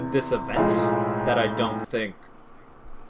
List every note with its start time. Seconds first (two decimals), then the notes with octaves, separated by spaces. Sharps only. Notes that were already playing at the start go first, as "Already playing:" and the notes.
Already playing: E2 C3 E3
0.56 B1 A2 F3 G#3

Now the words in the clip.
this event that I don't think